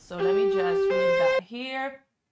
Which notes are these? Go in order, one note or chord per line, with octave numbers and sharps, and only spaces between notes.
G4
G4
C5